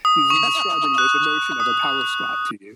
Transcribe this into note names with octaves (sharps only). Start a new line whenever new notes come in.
D#6
C#6
F#6
D#6